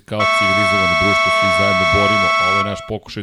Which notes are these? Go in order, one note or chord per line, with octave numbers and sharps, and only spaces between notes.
E5 C#6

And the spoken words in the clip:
kao civilizovano društvo svi zajedno borimo, a ovo je naš pokušaj